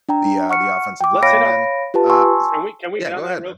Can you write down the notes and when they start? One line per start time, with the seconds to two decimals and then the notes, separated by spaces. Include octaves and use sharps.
0.09 D4 G5 A#5
0.49 F#5 C#6 F6 C#7
1.01 G5 D6
1.23 C#5 F5 B5 A#6 D7
1.94 F4 G4 B4 A5
2.10 G#5 A5 C6 C#6 E6